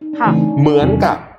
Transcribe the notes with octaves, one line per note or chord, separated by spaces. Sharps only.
D#4
D4
C#3 E3 A3 C4 C#4
D#4
D4
C#4
D4
E2 C3 D#3 G3